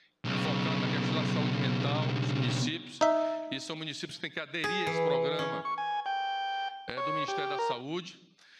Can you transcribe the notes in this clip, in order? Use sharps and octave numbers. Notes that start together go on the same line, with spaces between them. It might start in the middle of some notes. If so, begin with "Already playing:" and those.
B1 C#3
D#4 E5
G#4
E3
C#4
C#6
G#5
G5
C#5
G4
A#4